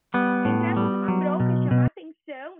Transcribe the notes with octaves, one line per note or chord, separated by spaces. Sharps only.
G3 B3
A2
G3
F#3
B2
B2